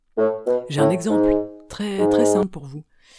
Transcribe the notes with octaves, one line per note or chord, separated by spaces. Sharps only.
A2
B2
A2
G#2
G#2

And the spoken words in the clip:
J'ai un exemple très très simple pour vous.